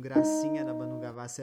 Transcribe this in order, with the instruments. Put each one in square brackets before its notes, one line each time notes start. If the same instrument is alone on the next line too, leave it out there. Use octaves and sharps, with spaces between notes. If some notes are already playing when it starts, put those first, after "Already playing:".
[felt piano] D#4